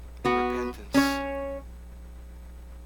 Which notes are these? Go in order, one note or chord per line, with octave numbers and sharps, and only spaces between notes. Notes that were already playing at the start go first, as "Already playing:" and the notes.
B3 F#4
C#4 C#5